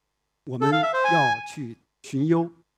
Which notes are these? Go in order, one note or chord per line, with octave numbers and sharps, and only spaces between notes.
A4
F5
E5
C5
G#5